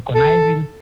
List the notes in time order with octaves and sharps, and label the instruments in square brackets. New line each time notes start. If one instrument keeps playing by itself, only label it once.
[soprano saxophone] A4